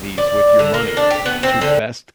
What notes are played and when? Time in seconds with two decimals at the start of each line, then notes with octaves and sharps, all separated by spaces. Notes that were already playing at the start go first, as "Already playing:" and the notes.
0.18 D5
0.59 D3
0.74 A#3
0.97 D4
1.11 G4
1.25 B3
1.43 C4
1.61 D3